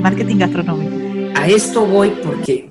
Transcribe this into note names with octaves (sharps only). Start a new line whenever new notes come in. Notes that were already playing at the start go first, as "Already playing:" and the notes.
Already playing: B2 G3 D4
G3 C4 G4
G3 C4 F4 B4
E3 A3 C4 E4 B4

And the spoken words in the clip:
marketing gastronómico? A esto voy porque